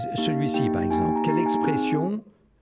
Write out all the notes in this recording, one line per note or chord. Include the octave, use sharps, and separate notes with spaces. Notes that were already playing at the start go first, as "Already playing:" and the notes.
Already playing: F5
A#3 D#4 G4
A#3 D#4 G4 G5
G5
G5
A#3 D#4 G4 G#5
A#5
A#3 D#4 G4 A#5
G#5
C4 D#4 G#4